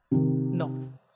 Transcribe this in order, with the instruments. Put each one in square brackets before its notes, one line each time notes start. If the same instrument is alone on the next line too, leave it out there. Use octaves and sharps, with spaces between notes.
[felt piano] C3 D#3